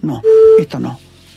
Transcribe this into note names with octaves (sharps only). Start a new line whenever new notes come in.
A4